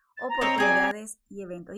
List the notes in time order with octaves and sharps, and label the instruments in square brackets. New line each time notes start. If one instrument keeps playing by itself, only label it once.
[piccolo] A6
A#5
[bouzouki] C4 C#5 D#5
[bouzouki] C4 G#4 D5 [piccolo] G#6